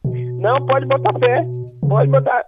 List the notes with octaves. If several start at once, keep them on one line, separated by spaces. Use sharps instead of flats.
B2
C#3